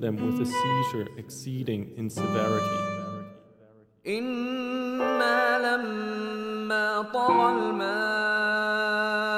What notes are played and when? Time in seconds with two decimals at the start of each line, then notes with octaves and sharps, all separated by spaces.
0.17 B3
0.53 B4 B5
2.17 G#2 F3 G3 D5
4.99 A4 C5 D5 G5
7.28 F4 G5 A#5